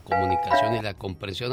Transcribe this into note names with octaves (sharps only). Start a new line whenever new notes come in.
B4 F5 G#5
G#5
D4 C#5 E5 F5 B5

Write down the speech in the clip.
comunicación y la comprensión.